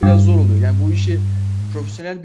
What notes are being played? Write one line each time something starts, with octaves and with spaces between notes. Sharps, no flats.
G2
G#2